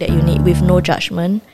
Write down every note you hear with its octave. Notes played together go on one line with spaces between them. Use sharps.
D2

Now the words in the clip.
that you need with no judgment.